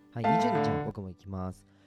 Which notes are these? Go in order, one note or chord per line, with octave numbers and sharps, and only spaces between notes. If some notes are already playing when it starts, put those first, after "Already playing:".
A3 F5 A5
A2
D3